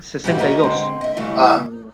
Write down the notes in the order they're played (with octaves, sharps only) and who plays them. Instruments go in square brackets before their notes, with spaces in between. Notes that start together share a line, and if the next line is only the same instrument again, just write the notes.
[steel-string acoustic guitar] G#2 C#3 G3 F#4 G4 E5
F#4 G#4 A#4 B4 D#5
D3 G#3 C4
D#5 E5
C#3 E3 G3 A3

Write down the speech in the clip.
62. Ah,